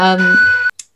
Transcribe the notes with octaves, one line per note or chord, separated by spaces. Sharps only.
F#6